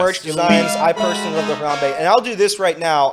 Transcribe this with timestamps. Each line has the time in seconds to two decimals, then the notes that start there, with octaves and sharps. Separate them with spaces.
0.49 G3 G#3 D#5 F5
0.96 G3 G#3 F#4 A4 E5 B5
1.33 A3 C#4 D#4
1.67 A#3 C#5 F5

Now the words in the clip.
merch designs. I personally love the Harambe, and I'll do this right now.